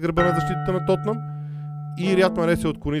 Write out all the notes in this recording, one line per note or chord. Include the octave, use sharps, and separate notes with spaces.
D3 F#5 E6 A#6
E3 A3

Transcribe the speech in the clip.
гърба на защитата на Тотнам и Риат Марес се отклони